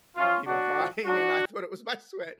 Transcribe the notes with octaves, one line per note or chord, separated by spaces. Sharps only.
F#2 F3 C#4 F4
B2 F#3 D4 F#4
A2 F3
G#2 F#3 D4 F#4